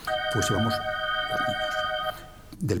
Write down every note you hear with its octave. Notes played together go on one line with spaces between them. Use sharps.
D#5 F#5 G6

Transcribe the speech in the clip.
pues íbamos los niños del